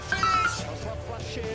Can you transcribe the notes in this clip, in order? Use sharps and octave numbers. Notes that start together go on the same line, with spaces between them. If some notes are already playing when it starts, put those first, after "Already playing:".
G6
E6
E6
F6